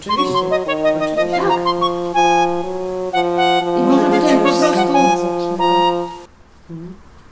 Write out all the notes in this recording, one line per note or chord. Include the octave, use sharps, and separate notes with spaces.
C6
F#3 C#6
C6
D#5
D#3 C#5
D#5
D#5
F3 D#5
F5
A#5
C6
C#6
F3 G#5
F#3
F3 F#5
F#5
F3
F5
D#5
C#5
D#5
F#5
G#5
F3 A#5